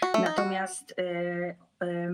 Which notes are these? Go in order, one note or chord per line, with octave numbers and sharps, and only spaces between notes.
F#4
A3
D#4
F#4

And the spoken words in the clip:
Natomiast e,